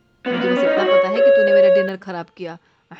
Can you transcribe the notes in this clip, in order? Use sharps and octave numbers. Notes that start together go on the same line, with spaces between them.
B3
A#3
B3
C#4
D#4
F#4
C#5
C#5
C#5